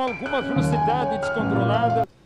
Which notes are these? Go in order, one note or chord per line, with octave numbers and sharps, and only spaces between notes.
D7
F#6
C#4
D#2
G#5
G5
C#5
F6
A1
A#2
F5
F5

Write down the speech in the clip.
alguma velocidade descontrolada